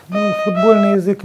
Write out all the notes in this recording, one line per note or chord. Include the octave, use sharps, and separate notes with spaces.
D#5
E5